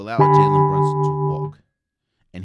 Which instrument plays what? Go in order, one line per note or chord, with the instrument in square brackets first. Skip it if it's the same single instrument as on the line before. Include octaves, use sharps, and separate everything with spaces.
[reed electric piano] D3 G4 G#5 B5